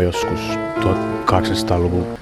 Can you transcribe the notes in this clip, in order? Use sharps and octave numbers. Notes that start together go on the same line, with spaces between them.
A#4
A2 A4
E4
A2 F4
G4
A4
A2
A#2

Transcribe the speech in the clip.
joskus 1800-luvun